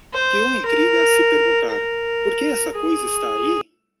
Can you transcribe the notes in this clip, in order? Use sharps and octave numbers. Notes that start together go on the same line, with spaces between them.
C5
A#4
A#4
G#4